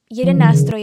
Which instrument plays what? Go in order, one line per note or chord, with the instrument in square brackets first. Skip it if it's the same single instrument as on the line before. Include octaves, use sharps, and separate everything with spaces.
[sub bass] F3
D#3
C#3